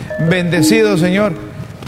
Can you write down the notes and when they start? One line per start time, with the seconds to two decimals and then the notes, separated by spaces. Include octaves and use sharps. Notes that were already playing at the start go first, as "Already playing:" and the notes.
0.10 D#5
0.27 B4
0.56 D#4
0.85 G#4
1.17 G#4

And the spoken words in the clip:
Bendecido, señor.